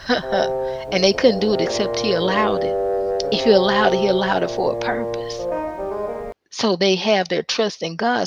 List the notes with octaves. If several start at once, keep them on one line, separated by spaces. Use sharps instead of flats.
C3
G#2
F2
G2
G#2
C3
A#2
G#2
G2
C#3
C3
A#2
F3
D#4
G3
G#3
A#3